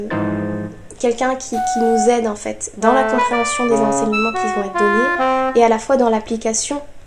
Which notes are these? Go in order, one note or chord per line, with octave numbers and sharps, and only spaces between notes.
G#2 E3 F3 D#4 C5 A6
F#5
A3
B4
D5
C#3
E6
F#4
F4
C4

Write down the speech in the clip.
quelqu'un qui, nous aide en fait dans la compréhension des enseignements qui vont être donnés et à la fois dans l'application